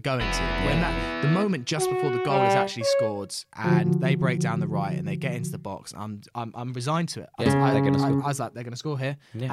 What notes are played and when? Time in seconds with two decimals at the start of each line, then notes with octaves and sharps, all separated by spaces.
0.21 F1 B3 E4
1.78 F#4
2.28 G3
2.81 C#5
3.64 D3 F3 F#4
7.46 C#3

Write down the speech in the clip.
going to. when that yeah. the moment just before the goal is actually scored, and they break down the right and they get into the box, I'm I'm, I'm resigned to it. I- Yeah, I, they're gonna score. I, was like, they're going to score here, Yeah.